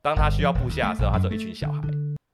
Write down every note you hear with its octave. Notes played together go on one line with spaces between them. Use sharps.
G1
F3
D#1
D2
A3
A#1
F#2
A3
D3
D3